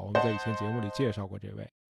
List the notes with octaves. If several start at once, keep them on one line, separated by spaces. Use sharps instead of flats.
C5 D#5 F#5 A5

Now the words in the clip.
我们在以前节目里介绍过这位。